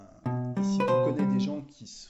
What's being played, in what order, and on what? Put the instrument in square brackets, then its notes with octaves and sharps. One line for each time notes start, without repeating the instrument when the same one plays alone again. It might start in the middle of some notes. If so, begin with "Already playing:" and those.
[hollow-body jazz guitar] B2
G3
B4
B2 C5
G3